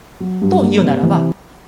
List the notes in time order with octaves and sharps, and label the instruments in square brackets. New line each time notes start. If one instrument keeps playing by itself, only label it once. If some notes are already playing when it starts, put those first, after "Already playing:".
[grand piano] F#3
G2
A#3
C3
E3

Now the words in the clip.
というならば